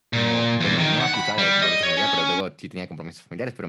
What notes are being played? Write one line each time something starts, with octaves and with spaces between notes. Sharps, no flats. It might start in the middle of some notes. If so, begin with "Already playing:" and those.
A#2
E2
D#3
F#5
B5
G3
D#5
C#5
C#4